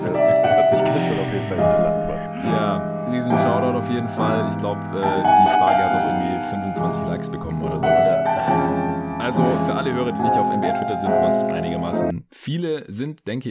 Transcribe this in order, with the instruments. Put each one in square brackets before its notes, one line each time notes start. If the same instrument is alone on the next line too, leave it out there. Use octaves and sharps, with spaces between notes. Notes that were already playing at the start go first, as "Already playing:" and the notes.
Already playing: [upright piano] C3 D#3 G3
[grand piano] D5 E5
E5 F#5
[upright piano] C3 D#3 G3
[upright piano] G2 E3 G#3 [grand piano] D#5 F5
[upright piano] G2 E3 G#3
[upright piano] G#2 E3 G3 B3 E4 [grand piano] F5 G5
[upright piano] G#2 E3 G3 B3 E4
[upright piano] D#3 G3 B3 [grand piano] G5 A5
[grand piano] F#5 G#5
F#5 G#5
F5 G5
[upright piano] D#3 G3 B3
C3 E3 G#3
C3 E3 G#3
[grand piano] E5 F#5
G5 A5
[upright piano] F2 C#3 E3 G#3 C#4 [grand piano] G5 A5
[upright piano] F2 C#3 E3 G#3 C#4
[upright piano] B2 G#3 C4 [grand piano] F#5 G#5
[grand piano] F5 G5
[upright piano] B2 G#3 C4 [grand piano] E5 F#5
[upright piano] F3 A3 C4 D#4